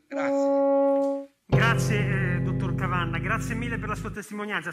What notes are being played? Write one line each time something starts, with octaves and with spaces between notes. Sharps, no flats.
C#4
G#1 C3 E3 F3